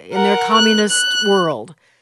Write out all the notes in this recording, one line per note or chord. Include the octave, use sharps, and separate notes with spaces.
A#4 F#5
F#6
F#6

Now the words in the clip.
in their communist world,